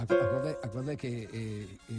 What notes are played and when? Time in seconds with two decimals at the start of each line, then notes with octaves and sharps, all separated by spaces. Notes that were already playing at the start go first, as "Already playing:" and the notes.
0.09 F4 C5 C#5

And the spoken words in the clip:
acu- acuerde, acuerde que